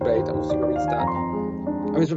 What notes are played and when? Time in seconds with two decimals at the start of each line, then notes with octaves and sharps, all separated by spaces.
0.01 D#2 C5
0.17 D#2
0.33 D#2
0.50 D#2 D5
0.63 D#4 D5
0.76 F5
0.84 D#3 G#5
0.99 F2 A#5
1.07 C6
1.15 F2 A#5
1.33 G#3
1.50 G#3
1.66 D4
1.83 G#3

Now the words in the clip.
být a musíme mít stát. A my jsme